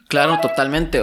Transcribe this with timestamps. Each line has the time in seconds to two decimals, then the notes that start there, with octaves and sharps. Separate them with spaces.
0.16 D#5
0.23 C#5
0.31 G#5
0.39 E5